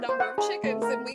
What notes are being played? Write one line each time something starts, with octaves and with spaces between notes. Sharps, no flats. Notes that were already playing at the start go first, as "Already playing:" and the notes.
C5
F#5
G#4
A3
A#4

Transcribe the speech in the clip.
number of chickens, then we